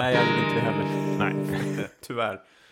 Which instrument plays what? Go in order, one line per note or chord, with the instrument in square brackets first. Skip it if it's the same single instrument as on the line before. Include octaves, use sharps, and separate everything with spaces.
[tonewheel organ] D3 G3 [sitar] E3 G#3 A#4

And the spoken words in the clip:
Nej, jag gjorde inte det heller. Nej. Tyvärr.